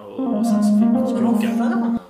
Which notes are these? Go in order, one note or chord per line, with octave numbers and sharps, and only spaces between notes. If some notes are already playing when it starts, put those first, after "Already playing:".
C4
A#3
G#3
A#3
G#3
A#3
C4
A#3
G#3
A#3
A#3